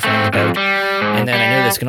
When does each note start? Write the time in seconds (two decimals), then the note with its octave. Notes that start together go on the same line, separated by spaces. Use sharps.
0.04 A3 C4
0.33 C2 F2
0.57 G3
1.01 G#2
1.33 G3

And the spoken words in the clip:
friends about. And then I know this can